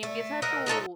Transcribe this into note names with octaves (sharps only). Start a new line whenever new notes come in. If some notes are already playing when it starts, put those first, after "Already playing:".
A3
A#4 D#5 E5 F#5
D#4 F4 A4 C#5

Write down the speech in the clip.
empieza tu,